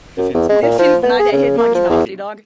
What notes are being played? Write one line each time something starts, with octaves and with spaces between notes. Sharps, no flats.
F#2
E2
G#3
A#2
F3
B3
G#4
C#3
A#3
F3
E2